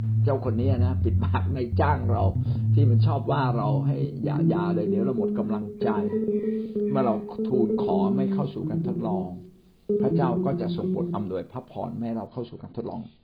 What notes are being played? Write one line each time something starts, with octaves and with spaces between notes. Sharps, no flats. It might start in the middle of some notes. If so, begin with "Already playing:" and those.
Already playing: A2
G#2
G2
F#2
F2
F#2
F#2
G2
F#2
B2
A#2
A2
C3
C#3
D3
E3
F3
G3
G#3
G#3
G#3
A3
G#3
A3
G#3
A3
G#3
A3
G#3
G3
D#3
E3
F#3
F3
F#3
G#3
G#3
E3
F3
F#3
F3
F#3
F3